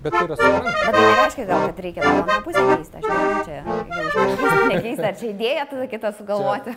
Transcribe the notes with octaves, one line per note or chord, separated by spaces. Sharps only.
F4 A4
F2 C3 G3 A#4 D5
F5
D#5
D5 F5
A2 A3 C5 D#5
C3 D#3 G3
F2 D3 G3 D5 F5
C5 D#5
C3 G3 D5 F5
D#4 G4
A4
C3 G3 D#4 G4
A#2 F3 A3
F5
D#5
D5
C3 G3 A4 C5
C5
G4 A#4